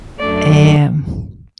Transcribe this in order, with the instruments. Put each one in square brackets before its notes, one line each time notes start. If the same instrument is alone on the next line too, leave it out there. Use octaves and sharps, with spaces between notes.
[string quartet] F#2 F#3 A3 D4 D5